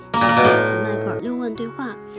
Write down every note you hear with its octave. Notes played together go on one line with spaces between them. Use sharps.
A#3
A#2
A#3
B2
A2